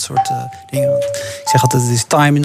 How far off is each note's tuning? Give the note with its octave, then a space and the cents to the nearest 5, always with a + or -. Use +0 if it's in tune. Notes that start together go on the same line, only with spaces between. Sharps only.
G5 -10
C#5 +45
A5 -15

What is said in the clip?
soort uh, dingen. Want ik zeg altijd, het is timing,